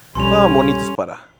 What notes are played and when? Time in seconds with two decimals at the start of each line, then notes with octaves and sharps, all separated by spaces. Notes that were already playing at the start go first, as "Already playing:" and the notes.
0.15 B1 F2 F3 G3 C#4 G#5 C6 F7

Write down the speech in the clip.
Estaban bonitos para